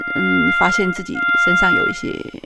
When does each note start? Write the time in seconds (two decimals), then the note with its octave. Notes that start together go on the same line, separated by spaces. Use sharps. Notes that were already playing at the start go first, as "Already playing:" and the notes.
Already playing: F5
1.17 F5